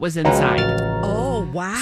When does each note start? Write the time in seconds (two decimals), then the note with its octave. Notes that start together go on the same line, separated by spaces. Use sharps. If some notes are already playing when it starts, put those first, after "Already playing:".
0.25 C#2 F3 G#3 C#4 F#4 B4 G5 A#5
0.57 A1 F6 A6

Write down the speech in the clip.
was inside. Oh wow!